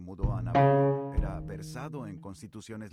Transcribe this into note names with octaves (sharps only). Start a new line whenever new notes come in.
A#2
C#3
D#3